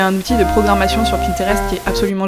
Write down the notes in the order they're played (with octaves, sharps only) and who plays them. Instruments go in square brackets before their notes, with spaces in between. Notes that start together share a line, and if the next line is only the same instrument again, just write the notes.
[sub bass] C#2 [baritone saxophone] D#3 [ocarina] F5
[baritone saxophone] D#4
C3
[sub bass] E1 [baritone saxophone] G3
[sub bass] E1 [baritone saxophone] A#2 [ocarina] A#4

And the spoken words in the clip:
un outil de programmation sur Pinterest qui est absolument